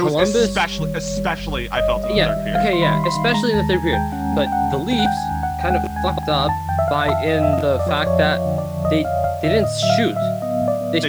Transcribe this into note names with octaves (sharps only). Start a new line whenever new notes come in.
G1 C#5
G3
G3
D#3
G1
G3
G1
G1
G1 D#5
G3
D#5
D#3 D#5
E5
G3
G3 F5
D#3 C6
B5
G3
C6
B5
D#3
G#3 A#5
D#2 A5
D#2 G#5
G#3 G5
C#4 F#5
G#3
G5
G#3 F#5
D#3 F#5
G#3 G5
F#5
G5
D#3
G#5
D#2
F#5
D#2
G5
G#3 F#5
D#2
G#5
D#3
G#5
D#3
F2 A5
F2 G5
E5
F2 F5
F2 E5
F2 D#5
F2 E5
D#5
F2
D5
F3 C#5
D5
F2 C#5
F3
C#5
D3
D5
F2
F2 D#5
F2 F5
F2 F5
D3 E5
A2 D#5
F#3 E5
F5
F#3
E5
F#3
B3 D#5
A2
D5
B3